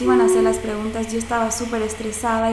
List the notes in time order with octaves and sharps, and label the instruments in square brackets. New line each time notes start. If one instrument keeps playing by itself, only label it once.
[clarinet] F#4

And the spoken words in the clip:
iban a hacer las preguntas yo estaba súper estresada